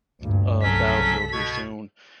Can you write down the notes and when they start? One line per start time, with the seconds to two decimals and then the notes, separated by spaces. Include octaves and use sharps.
0.21 D2 G2 A#2
0.62 C2 C#3 F#3 C#4 A4 B6
1.32 B2 C#6 G#6